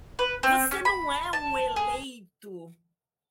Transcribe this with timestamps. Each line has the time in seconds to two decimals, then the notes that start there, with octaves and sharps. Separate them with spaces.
0.19 B4
0.43 C4
0.71 C#4
0.85 B5
1.33 A5
1.76 G#4